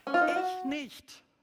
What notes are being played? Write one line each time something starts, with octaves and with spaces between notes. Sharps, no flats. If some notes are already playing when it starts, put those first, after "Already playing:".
C#4
F4
D#4
F4
F#4